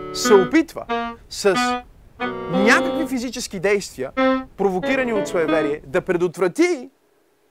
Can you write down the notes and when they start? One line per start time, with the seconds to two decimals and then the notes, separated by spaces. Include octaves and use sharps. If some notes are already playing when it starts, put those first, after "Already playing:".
Already playing: D3 F#3
0.25 B3
0.90 A#3
1.55 B3
2.20 B2 F#3 A#3 B3
2.54 C4
4.18 C4
4.82 C#3 E3 A3 C#4
5.16 D4
5.48 D#4